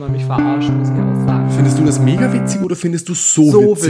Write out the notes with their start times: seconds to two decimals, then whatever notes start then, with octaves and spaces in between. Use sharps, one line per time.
0.08 C3
0.38 D4
0.68 C3
0.98 G3
1.28 C3
1.58 D4
1.88 C3
2.18 G3